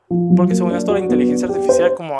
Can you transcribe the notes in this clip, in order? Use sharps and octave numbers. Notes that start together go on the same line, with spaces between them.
F3
F#3
A#3
D4
F#4
B3
D4
G4
C5